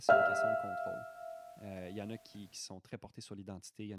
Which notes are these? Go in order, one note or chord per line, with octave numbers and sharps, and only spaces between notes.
E5 F5 F6